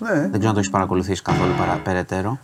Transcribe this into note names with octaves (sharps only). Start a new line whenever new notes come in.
G3 C#4
G#1 C#2 F3 F4 F#5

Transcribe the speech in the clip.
Ναι. Δεν ξέρω αν το έχεις παρακολουθήσει καθόλου παρα, περαιτέρω.